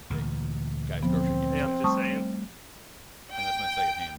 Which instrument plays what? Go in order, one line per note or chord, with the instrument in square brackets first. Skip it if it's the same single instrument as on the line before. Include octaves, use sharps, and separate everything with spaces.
[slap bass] D2 A#2 E3
[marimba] F3 B3 [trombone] C4
[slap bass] G3 A3 [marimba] A5 C#6 D#6
[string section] G5